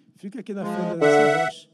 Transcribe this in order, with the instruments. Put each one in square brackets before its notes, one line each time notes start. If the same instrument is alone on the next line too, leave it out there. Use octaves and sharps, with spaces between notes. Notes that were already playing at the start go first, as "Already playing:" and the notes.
[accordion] F3 G#3
[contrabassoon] D3 [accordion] E5 F#5